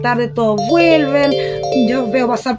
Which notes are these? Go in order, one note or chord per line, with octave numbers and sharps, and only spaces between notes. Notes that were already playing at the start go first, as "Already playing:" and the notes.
Already playing: D3 A4
F5
D5
C5
A4
D5
G4 C5
F5
A4 D5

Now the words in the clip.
tarde todos vuelven, yo veo pasar